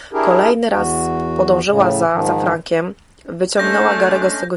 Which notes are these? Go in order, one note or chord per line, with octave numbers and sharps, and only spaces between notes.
D4 E4 G4 G#4 A#4
E2 F#4
A2 C#3
G#2 D#3 F3
G#3 A3 C#4 D4 G6 A#6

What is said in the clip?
kolejny raz podążyła za, za Frankiem, wyciągnęła Garego z tego